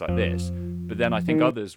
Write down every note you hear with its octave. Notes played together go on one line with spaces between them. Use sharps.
F2 F3
D#3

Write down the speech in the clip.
like this. But then I think others